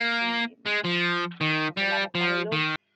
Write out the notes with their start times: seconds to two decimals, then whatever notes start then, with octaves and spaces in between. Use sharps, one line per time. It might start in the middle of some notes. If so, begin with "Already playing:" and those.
Already playing: A#3
0.66 G#3
0.85 F3
1.41 D#3
1.77 G3
2.15 F3
2.52 D#3